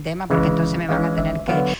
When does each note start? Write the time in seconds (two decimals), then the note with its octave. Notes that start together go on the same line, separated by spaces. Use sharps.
0.30 C#3 E3 G#3
0.89 E3 G#3 C#4 F5
1.18 E5
1.48 D3 F#3 B3 F5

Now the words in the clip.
tema porque entonces me van a tener que